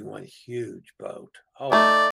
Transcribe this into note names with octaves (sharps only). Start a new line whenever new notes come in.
A3 D#4 D5